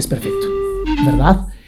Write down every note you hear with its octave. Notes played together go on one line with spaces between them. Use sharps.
G4
D#4
D4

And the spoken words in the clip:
es perfecto, ¿verdad?